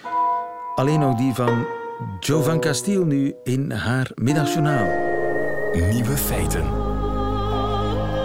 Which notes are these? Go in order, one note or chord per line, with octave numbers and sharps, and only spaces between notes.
A4 B4 F5
F3 C4
A#4
B2
D3 D4 F4
D#5